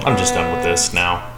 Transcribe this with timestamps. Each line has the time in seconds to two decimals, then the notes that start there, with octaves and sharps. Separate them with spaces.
0.07 B3